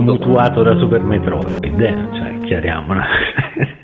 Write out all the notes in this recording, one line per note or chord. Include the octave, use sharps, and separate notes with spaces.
F2 C#3 F#3
F3
F2 C#3 F#3
G#2 G#3
A#3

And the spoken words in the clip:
mutuato da Super Metroid, eh? cioè, chiariamola.